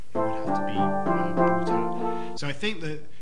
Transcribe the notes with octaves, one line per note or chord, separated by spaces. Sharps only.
C4 E4 A4 C5
D3 G3 D4 G4
D3 G3 D4 G4
F3 C4 E4 G4 C5
F3 C4 E4 G4 C5
A#3 F4 A4
A#3 F4 A4